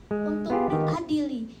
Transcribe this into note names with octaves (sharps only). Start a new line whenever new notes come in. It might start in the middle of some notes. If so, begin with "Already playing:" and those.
G#3
B3 F4 G4 G#4
D#3 G4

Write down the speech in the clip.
untuk diadili.